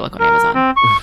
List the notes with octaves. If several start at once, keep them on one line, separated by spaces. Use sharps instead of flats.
A#4
C4
C#6